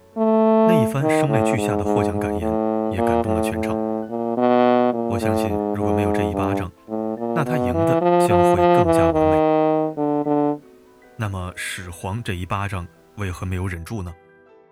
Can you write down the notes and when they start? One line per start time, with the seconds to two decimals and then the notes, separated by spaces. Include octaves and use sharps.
0.18 A3
1.02 D#3
1.29 A2
1.58 G#2
1.85 G#2
2.13 G#2
2.41 A2
2.98 A#2
3.25 A2
3.53 A2
4.09 A#2
4.37 B2
4.93 A#2
5.21 A2
5.49 G#2
5.78 G#2
6.33 G2
6.89 A2
7.18 A#2
7.46 B2
7.74 E3
8.01 F3
8.29 F3
8.57 F3
8.85 E3
9.13 D#3
9.97 D3
10.26 D3